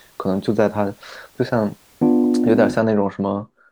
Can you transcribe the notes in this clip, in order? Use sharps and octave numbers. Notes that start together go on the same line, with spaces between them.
B3 D4 F4